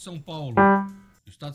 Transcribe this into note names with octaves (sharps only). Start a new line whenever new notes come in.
G3